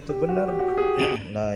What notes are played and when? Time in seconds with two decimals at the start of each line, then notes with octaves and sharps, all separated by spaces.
0.09 G4
0.29 F#4
0.48 G4
0.59 F#4
0.68 G4
0.77 G#4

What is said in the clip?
itu benar la